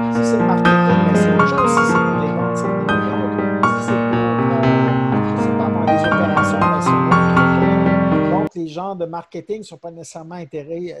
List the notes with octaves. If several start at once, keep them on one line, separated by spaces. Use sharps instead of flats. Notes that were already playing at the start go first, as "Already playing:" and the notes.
Already playing: A#2 A#3
A#2
F3
F3 D#6 G6
G2
G#3
C#3 C#6 F6
C6 D#6
A#3
C#6 F6
F3
C#6 F6
A#2
A#2
G3
G#2 D#6 G6
G#2
G3
A#2 C#6 F6
A#2
A#2
C3
C3
C3
G#2
A#3
G#2
D#3 D#5 G5
G6
G2 C#6 F6
G2 C#6 F6
F3 C6 D#6
C3 C6 D#6
F2 C#6 F6
C3 C#6 F6
G3
G3
D#3